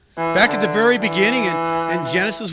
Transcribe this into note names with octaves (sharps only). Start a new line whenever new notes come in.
E3
D3
E3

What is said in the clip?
Back at the very beginning in, in Genesis